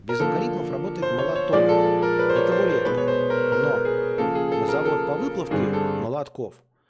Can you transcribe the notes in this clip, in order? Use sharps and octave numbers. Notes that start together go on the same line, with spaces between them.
A#4
D3 F3 A#3 A4
C5
C#5
C#5
A#2 F3 G#3 D5
A4
A4
A#4
B4
C5
C#5
C5
C5
B2 G#3 B3 B4
C#5
C5
A#4
A#4
G#4
C#3 F3 A#3 A4
G#4
A4
A#4
A4
G2 D3 G3 C4 G#4
A4